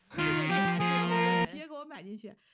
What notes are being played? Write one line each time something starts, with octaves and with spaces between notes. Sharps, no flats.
D#3 F4
F3 G4
G3
F3
F3 G#4
A#4